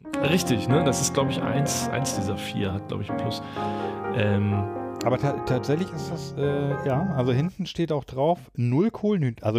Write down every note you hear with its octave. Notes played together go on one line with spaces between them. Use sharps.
D#4
C#4
F2 C3 G3 C4
F4
C4 D#4
F2 C3 G3 A#3 C#4
F2 C3 G3 C4
C4
A#3 C#4
A#3
F2 C3 G3 C4
A#3
C4
G#2 D#3 G#3 C4
G#2 D#3 G#3
G#2 D#3 G#3 A#3 C#4
G#2 D#3 G#3 F4 G#4
G4 A#4
G#2 G3 G4 A#4
G4 A#4
G#2 G3 F4 G#4
C4
G#2 G3 D#4 G4
F4 G#4
G#4
G#2 G3 G4 A#4
F2 C#3 G3
F2 C#3 G3 C5
G#4 C5
F2 C#3 G3